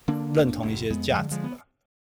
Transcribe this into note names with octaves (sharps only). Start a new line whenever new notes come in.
D3 A#3 D4
F1
F1
F2 G#3 B3
F3 G#3
D3
F3 G#3
B3